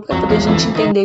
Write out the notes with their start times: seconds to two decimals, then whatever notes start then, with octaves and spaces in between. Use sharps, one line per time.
0.12 F2 F#3
0.30 E2 F3
0.48 F2 E3
0.76 D#3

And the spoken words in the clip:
para poder a gente entender